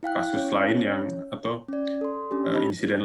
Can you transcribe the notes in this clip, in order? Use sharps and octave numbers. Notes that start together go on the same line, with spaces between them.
E4 F5 G5 F#6
C#4 C#5
C#4 D5
A4 C6
C#4 D4 G4
D#4 G4 D#5 B5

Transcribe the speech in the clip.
kasus lain yang atau uh, insiden